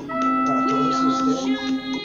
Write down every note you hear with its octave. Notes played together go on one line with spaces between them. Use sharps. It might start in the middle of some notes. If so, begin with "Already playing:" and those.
C4 E5